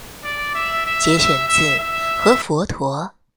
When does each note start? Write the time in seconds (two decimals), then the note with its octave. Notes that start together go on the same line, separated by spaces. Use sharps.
0.24 D5
0.55 E5
0.86 E5
1.17 E5
1.48 E5
1.79 E5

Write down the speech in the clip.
节选自《和佛陀